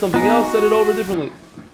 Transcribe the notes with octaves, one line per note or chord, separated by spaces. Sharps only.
B3 D#4 G#4
F#4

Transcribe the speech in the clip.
something else, said it over differently.